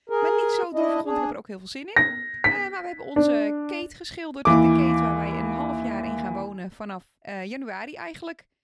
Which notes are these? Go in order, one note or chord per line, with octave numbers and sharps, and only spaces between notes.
G#4 A#4
D4 E4 D#5
D4 G#4
A#6
B6
D4
D#2 E3 D6